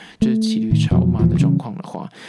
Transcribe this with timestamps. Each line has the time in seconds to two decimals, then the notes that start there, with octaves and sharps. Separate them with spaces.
0.22 A3
0.71 A2 D#3
0.91 F2 B2 F3 F#3
1.19 D#2 A#2 E3 F3
1.37 C3 D#3 F#3 C#4